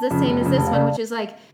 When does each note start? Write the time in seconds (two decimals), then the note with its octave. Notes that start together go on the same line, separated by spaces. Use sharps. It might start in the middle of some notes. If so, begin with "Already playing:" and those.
Already playing: A5
0.10 F2 C#3
0.26 F1
0.41 F2 C#3
0.58 F1 A5
0.67 F5
0.73 C#3 D5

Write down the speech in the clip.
the same as this one, which is like